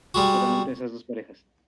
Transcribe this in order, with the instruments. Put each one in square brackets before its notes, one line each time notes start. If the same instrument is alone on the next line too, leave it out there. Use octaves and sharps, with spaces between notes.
[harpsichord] G3 G#3 F#4